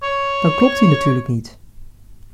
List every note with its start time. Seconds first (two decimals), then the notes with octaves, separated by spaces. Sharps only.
0.03 C#5